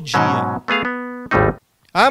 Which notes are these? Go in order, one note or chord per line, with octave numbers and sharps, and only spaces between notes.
G#2 B2 F#3 C#4
A3 B3 G#4 F5
B3
G#1 D#2 A2 G3 A3 D#4